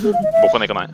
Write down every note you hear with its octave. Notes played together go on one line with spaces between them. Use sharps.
G#4
F5
D#5
E5